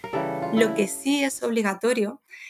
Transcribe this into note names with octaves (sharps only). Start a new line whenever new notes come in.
A#4
C#3 E3 G3 A4
F4
E4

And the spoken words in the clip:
Lo que sí es obligatorio